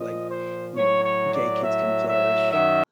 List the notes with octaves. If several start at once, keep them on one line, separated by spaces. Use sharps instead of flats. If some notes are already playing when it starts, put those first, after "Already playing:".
Already playing: A#2 F3 D#5
C5
A2 F#3 C#5
C#5
D5
E5
E5
F#2 D#3 F#3 E5